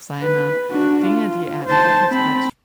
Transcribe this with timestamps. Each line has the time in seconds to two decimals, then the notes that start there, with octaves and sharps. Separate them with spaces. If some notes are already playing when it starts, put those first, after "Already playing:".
0.23 B4
0.71 D4 F#4
1.06 F4
1.65 C5 A5
2.09 C4 B5